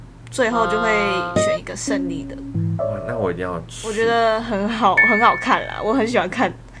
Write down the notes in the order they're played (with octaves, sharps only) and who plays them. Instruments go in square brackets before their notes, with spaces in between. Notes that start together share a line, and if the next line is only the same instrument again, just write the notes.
[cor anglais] F3
[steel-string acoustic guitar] D#5
[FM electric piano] C#4
G#2 E3
C#5 D5 E5
[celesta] A6 C#7